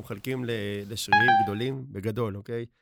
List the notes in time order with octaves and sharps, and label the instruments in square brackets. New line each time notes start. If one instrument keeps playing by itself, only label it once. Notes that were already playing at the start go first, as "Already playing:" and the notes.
[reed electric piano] G#5
G#6
G5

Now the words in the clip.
מחלקים לשרירים גדולים בגדול אוקיי